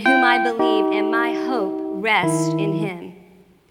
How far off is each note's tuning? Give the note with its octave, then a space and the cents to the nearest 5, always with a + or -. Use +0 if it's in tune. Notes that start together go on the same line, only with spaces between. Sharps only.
F4 -45 G5 -15
D#4 +30 G4 -35
D#3 +20 E4 +0